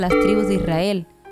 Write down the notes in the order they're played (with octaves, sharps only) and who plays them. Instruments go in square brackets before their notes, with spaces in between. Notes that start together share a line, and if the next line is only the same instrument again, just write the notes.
[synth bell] D4 A4 B4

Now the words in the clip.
las tribus de Israel,